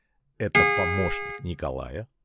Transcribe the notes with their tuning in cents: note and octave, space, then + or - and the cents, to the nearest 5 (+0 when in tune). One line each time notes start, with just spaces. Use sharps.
G#4 -30 F5 +40